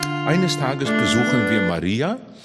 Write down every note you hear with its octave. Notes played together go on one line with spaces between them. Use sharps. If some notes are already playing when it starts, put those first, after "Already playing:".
Already playing: D3 F4
A3 D4
A3
A3
B3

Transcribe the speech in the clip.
Eines Tages besuchen wir Maria